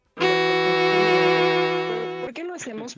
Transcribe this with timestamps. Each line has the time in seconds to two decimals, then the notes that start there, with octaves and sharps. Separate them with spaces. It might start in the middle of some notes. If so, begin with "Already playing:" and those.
0.18 E3 F#4